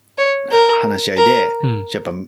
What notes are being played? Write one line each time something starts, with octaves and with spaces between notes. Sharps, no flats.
C#5
A#4
A#4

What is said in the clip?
話し合いで、うんやっぱ